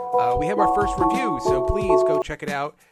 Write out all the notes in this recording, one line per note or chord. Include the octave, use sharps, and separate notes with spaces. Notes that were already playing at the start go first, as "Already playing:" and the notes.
Already playing: B4 F#5 B5
B4 F#5 B5
E4 C#5 F#5 A5 C#6
E4 C#5 F#5 A5 C#6
F#4 A4 E5 A5 C#6
F#4 A4 E5 A5 C#6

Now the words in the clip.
Uh, we have our first review, so please go check it out